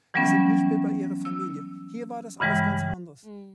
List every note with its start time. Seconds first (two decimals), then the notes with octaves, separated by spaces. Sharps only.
0.14 E3 F#3 G3 B3 C#4
1.25 E6
2.40 G2 C#3 E3 G3 G#3